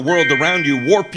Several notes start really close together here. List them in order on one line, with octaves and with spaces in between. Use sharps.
G6 A#6 C7 D7 G7